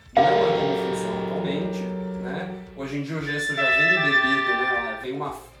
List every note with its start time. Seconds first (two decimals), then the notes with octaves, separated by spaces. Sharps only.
0.17 F#3 G4 A4 A#4 F5 F#5
3.27 A6
3.58 E5
3.97 G4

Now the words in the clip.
Não é como funciona atualmente, né? Hoje em dia o gesso já vem embebido, né? Vem uma,